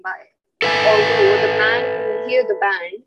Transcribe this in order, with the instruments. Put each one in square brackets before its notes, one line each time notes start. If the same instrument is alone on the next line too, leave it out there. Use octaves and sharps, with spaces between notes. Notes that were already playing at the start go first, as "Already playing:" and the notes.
[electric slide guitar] A4 B4 E5 F#5 G#5